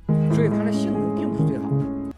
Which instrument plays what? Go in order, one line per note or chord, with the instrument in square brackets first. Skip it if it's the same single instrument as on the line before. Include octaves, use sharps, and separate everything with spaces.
[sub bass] D#3 [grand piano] G#3
[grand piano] A2
G#3
C#4
G#4
A2
[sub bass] D#3 [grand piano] C#4
[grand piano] C#4
[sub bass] C#3
[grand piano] C#4